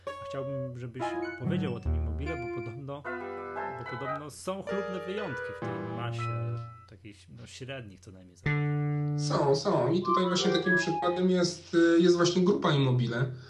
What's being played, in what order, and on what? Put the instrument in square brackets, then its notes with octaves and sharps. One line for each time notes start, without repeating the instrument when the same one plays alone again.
[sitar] C#5
[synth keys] E4 F4 D#5 G#5
F#6 C#7
G#2 D3 F#3
E7
D#2
F4 D7
[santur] B3 F4 B4 E5
G3
G3
A4 C5 E5 G#5
B4 F#5 B5
D#5 G5
[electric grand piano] G#4 A#4 D5
[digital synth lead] B4
[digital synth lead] A#2 [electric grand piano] E3 G3
[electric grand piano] E6 B6 D#7
[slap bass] D3
[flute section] C6 D6
C#5 B5 C#6 E6
F#4 G4 A#4 C5
E4 C#5 D6 G#6
G#5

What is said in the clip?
a chciałbym, żebyś powiedział o tym immobile, bo podobno, bo podobno są chlubne wyjątki w tej masie takich no, średnich co najmniej zachowań. Są, są. I tutaj właśnie takim przykładem jest, y, jest właśnie grupa Immobile.